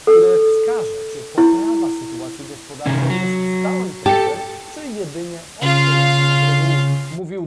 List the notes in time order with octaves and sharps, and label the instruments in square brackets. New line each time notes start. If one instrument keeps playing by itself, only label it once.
[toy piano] A4
E4
[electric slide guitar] C3 D#3 C#4
F#3
[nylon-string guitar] G4 [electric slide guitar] A4 A5
[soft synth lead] C#3 [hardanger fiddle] F4 F5